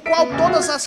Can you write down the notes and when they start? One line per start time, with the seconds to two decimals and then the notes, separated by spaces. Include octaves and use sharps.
0.06 E5 B6 D7
0.18 B3
0.30 A1 E2 C#3
0.45 F4 F#4 E5
0.63 G#6